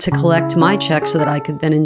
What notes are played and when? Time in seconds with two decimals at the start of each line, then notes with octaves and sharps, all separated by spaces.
0.12 C#3
0.38 E4
0.61 C#4
1.02 G#4
1.19 A4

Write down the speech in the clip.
to collect my check so that I could then in